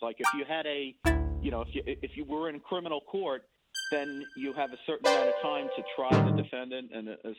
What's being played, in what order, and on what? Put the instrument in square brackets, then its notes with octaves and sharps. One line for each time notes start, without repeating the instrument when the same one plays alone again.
[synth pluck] G5 A#5 D6 F6 G6
A1 D2 E4 E5 A6 E7
[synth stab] G6
B4 C5 D5 G5
A2 D3 D#3 G3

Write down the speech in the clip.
Like if you had a, you know, if you if you were in criminal court, then you have a certain amount of time to try the defendant and a, a